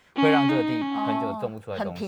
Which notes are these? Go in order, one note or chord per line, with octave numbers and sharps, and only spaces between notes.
C#4
D#4
C#4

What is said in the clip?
会让这个地很久种不出来哦很东西。